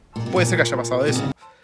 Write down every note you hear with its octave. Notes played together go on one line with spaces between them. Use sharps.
A#2
C3
A#2
C3
C#3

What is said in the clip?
Puede ser que haya pasado eso.